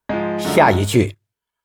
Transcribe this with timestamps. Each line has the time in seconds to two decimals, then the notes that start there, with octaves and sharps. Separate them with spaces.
0.09 G#2 F3 G#3
0.45 F#2 D3 F3